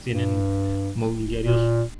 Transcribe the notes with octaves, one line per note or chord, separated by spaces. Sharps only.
G2
A#2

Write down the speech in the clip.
tienen mobiliarios